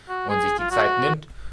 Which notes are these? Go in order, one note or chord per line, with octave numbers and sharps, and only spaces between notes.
F#4
G#4
F4
F#4